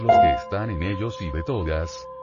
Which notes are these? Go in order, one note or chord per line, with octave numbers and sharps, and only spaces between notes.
F5